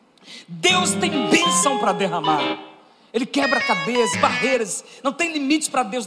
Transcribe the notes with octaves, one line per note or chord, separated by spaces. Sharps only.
G#2 F3 G3
D#4 G4 G#4
F#3 C5 C6
G#4 G#5
D#4 G4 A4 B5
D#4 E4 G4 G#4 C5 D5
D#5
C#5
B5
G#2
B3